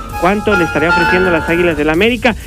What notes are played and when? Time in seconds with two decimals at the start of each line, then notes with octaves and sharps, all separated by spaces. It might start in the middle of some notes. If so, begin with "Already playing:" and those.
Already playing: D#6 E6
0.13 G#5
0.51 G#5 F6
0.89 A5 F6
1.00 F#6
1.09 G#6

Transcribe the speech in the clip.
cuánto le estaría ofreciendo las Águilas del la América.